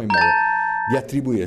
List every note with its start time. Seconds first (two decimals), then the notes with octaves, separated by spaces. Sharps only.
0.10 A#5
0.14 G6
0.18 A6
0.21 A5